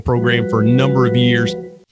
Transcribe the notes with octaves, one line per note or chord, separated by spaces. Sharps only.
F3 G3 F#4 B4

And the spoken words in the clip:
program for a number of years